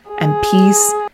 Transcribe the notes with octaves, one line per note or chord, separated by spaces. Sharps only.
G#4